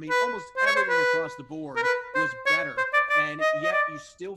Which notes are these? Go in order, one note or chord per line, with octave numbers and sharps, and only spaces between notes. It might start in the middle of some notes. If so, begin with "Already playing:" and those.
B4
C5
C#5
C5
B4
A#4
B4
C5
C#5
C5
D5
D5
D#5
D#5
D5